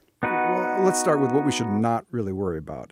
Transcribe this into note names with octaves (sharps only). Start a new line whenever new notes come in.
B3 D#4 F#4 B4